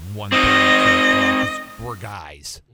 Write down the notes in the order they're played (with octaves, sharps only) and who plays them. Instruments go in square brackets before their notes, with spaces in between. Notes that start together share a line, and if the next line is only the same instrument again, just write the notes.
[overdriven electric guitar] C4 D#4 [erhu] D#5